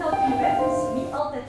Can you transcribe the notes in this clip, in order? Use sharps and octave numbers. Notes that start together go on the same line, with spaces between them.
G5
G5
F5
C5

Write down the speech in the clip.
al kunnen wij het ons niet altijd